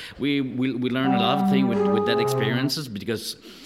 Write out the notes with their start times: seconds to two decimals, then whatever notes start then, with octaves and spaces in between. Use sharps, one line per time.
1.04 G3 F#5
1.74 G#4
2.07 C3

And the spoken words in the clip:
we we, we learn a lot of things with with that experiences because